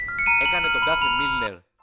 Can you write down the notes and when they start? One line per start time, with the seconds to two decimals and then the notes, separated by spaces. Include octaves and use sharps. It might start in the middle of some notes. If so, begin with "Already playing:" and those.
Already playing: B6
0.08 F6
0.19 C#7
0.26 A#5 D#7
0.45 A#5 F#7
0.64 F6 F#7
0.82 B5 F#7
1.02 B5 F7
1.19 F6